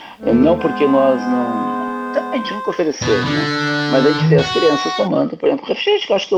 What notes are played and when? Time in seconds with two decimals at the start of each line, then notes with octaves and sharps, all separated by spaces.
0.20 D#2 A3
0.58 G#3 B3 C5
3.02 B2
3.25 D3
4.39 F#4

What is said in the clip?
não porque nós não a gente nunca ofereceu, né? Mas a gente vê as crianças tomando, por exemplo, refrigerante, que eu acho que é